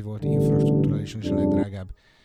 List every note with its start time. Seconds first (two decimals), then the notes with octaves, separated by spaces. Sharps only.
0.18 A1 G2 D3
1.22 F2 C#3 G3 D4